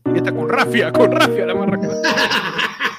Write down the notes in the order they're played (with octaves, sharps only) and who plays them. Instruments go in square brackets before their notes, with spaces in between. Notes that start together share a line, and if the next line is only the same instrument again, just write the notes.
[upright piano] B2 D4
A#3
B2
B2 D#4
A#3
G3
A#3